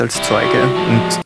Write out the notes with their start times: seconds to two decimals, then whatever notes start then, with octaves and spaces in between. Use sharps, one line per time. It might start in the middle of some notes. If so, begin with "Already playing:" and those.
0.16 G3 E4
0.42 F#4 C#6
0.76 F3 G#3 A5